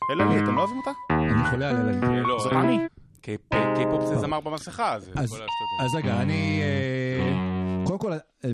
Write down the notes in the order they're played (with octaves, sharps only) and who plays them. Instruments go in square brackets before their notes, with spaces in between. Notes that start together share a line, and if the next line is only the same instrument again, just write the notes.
[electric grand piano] C6
G#2
B5
D#2
F#6
B3
B2
C#6
C3
E4
[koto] C3 G#3 [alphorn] D#4
[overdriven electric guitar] A#5
G2
F#2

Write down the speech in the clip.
אלה לי, אתם לא אוהבים אותה? אני חולה על אלעלי. כן, לא, זאת אה, אני. K- K-pop זה זמר במסכה, זה כל השטויות האלה. אז רגע, אני... אה, אוקיי. קודם כל, אה,